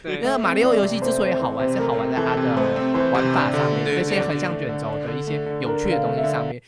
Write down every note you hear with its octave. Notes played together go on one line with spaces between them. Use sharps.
A3 E5
C4
E3 D5
C3
A3 C5
C4 C5
E3 C5
C3 C5
A3 A#4
C4
E3 A4
C3
A3 C5
C4
E3 C5
C3
D4 C5
D3
A3
D3
D4 D5
D3
A3
D3
D4
D3
A3
D3
D4 A#4
D3
F5
A3
E5
D3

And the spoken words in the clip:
那个马里奥游戏之所以好玩，是好玩在它的玩法上面，对这些对横向卷轴的一些有趣的东西上面。